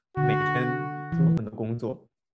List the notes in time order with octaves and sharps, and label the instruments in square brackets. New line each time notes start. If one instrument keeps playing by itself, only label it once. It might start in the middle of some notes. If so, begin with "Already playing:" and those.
[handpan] D3 [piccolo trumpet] F#4
[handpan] E3